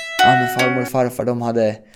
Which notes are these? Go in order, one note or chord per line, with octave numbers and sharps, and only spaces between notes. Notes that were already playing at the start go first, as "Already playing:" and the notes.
Already playing: E5
F#4
C#4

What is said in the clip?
ja men farmor och farfar de hade,